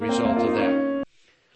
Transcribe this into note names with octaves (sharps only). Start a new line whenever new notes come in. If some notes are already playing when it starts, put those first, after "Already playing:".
Already playing: A#3
C4
A#3
F4
D#4
C#4